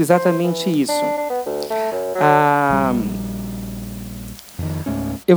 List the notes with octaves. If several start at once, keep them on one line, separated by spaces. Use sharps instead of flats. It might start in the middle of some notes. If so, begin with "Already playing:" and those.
C5
E3
D4
D4
B3
D2
A3
F#2
F#3
A#1 G3
F2 D#3
C#2 G#2 A3 C#4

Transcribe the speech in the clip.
exatamente isso. Ah, eu